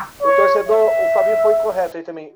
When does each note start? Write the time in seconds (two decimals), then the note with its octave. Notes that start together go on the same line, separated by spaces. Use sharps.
0.22 C#5
0.69 E5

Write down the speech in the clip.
O torcedor, o Fabinho foi correto aí também.